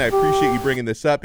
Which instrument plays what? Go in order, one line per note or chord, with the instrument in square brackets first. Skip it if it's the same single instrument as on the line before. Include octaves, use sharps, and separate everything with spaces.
[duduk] G4